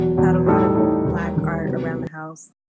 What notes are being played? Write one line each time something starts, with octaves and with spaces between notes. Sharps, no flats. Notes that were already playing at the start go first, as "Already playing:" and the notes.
Already playing: E2 B2 F#3
E2 B2 F#3
A2 G3 D#4 A4
A2 G3 D#4 A4
D#2 D#3 G3
D#2 D#3 G3
C3 F#3 B3